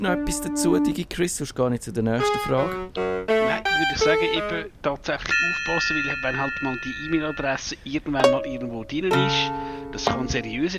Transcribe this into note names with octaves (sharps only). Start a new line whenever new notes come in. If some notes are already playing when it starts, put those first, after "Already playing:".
D4
G#4
F#3
F#2
A3
G5
A4
G#3
F6 A6 A#6 D#7 E7
D#4 C#5
C#3 A4
A#3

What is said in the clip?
noch etwas dazu, Digi Chris, sonst gar nicht zu der nächsten Frage. Nein, würde ich sagen, eben tatsächlich aufpassen, weil wenn halt mal die E-Mail-Adresse irgendwann mal irgendwo drin ist, das kann ein seriöser